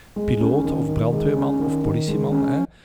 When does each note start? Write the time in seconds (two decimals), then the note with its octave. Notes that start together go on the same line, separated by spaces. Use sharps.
0.16 G#3
0.40 C#4
0.64 D#3
0.87 D#3
1.12 G#3
1.36 C#4
1.60 D#3
1.84 D#3
2.08 G#3
2.32 C#4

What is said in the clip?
piloot of brandweerman of politieman. Hè?